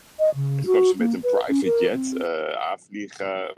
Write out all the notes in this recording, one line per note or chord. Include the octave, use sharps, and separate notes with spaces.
D#5
C#3
F#4
A#3
B4
C#4
A#4
C4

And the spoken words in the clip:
En toen kwam ze met een private jet eh, aanvliegen.